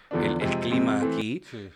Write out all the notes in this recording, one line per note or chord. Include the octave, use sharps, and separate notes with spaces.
E2 D3 F3 B3 D4
F2 C3 G#3 C4
F2 C3 G#3 C4
E3 A3 C4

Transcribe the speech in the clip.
el, el clima aquí Sí.